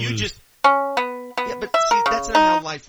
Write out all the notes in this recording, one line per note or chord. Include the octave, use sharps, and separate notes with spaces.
C#4
B3
B3
E5
A#4
C#3
D#4